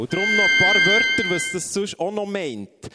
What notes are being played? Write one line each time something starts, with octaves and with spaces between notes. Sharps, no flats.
G6 C7